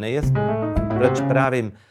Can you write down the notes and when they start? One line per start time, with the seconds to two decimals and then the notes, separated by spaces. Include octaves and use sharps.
0.23 C3
0.35 A2 G#3
0.48 A3
0.62 D#4
0.76 G#2 E4
0.90 A2 E4
0.96 F#4
1.03 C3
1.18 C#3